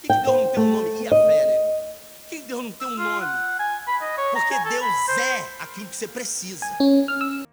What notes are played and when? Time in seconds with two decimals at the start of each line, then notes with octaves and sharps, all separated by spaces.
0.10 G5
0.27 C5
0.57 A3
1.12 D#5
2.81 E6
2.98 F4
3.21 F#5
3.59 G#5
3.87 B5
4.02 D#5
4.18 C#5
4.36 A#5
4.51 G#5
4.65 A4
4.82 B5
5.08 C5
6.62 G#5
6.80 C#4
7.08 F6
7.21 E6